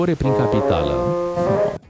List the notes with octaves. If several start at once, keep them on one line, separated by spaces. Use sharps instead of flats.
G#2
C3
C#3
E3
F3
F3
G3
G#3